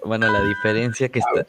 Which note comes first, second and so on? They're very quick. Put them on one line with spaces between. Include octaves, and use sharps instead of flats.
G6 F#6 B5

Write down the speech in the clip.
Bueno, la diferencia que está.